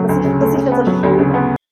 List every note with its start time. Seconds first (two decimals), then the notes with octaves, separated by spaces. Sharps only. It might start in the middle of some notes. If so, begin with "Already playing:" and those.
Already playing: C#3 F#3 A3
0.09 D2
0.24 C#3
0.40 A3
0.55 C#3
0.72 B3
0.87 F#3
1.03 D2
1.19 C#3
1.34 B3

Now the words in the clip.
Das ist, das ist ja das Schöne.